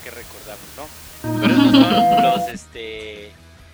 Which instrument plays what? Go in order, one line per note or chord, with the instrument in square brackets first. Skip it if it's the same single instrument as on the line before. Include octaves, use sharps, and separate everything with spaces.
[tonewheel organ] A#2 D#4
[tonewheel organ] E3 [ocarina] F5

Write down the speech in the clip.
que recordamos, ¿no? Pero esos son los, este,